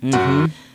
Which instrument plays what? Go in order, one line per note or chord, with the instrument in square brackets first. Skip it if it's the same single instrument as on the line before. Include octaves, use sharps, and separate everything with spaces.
[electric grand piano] F#2 F#4 F#5